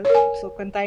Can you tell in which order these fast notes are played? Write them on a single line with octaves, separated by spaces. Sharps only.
C#5 A#4 G#5